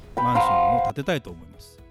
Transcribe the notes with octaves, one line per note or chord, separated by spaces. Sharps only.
B4 G5
C5 F5 F#5 A#5